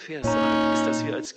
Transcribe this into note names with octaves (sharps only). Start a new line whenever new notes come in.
A#2 C#4 D#4 C#5 A#5